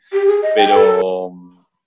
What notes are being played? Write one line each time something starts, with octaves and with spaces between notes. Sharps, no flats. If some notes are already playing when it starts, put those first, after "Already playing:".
G4
G#4
D#5
G5
A4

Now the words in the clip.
pero mm,